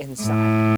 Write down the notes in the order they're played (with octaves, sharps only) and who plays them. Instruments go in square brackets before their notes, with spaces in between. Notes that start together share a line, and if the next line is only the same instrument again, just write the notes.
[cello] A2